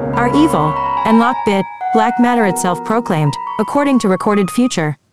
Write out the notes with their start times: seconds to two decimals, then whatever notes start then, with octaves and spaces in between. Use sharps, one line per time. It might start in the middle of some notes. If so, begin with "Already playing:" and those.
Already playing: C#2 B2 A#3 C#4 G#4
0.14 B5
0.34 C#6
0.56 B5
0.72 B5
0.76 A#5
0.97 G#5
1.09 A#5
1.22 G#5
1.81 F#5
2.01 A#5
2.22 A#5
2.43 F3 B3 F#4 A#4
3.06 A#5
3.27 B5
3.47 C#6
4.31 D#6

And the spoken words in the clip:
Evil, and Lockbit, Black Matter itself proclaimed, according to Recorded Future.